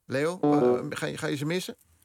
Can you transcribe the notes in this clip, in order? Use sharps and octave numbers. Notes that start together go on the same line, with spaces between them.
D3
B2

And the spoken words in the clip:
Leo, eh, ga, je, ga je ze missen?